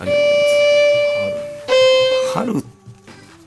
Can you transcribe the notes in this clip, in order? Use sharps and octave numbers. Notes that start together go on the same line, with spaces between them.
D5
C5